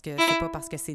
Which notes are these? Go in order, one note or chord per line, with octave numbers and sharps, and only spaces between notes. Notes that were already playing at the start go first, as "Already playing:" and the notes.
E4